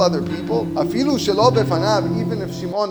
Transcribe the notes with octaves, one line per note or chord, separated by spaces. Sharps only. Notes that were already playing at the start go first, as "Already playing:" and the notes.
Already playing: F3
G2
E3
F4
G2
C3
E4
F3
E4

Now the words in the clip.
other people, even if Shimon